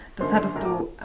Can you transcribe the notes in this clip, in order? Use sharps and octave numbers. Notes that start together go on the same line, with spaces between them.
F#1 F#2 D3 C5 C6
A#1 A2 A#4 A#5
D6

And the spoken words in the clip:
Das hattest du,